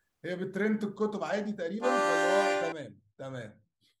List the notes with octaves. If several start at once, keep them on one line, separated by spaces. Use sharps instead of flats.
D4 F4 G4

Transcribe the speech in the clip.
هي بترنت الكتب عادي تقريبا فاللي هو تمام تمام.